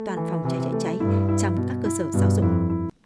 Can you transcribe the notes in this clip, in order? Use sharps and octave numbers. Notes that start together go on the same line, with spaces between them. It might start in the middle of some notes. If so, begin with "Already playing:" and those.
Already playing: A3
E3
C3 E3
A3
G2 E4
E4
B2
E4
G2 B2
F2 E4
E4